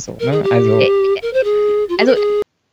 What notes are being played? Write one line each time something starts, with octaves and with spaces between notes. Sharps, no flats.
A#4
G#4
G4
A#4
C5
G#4
F4
G4
A#4
G#4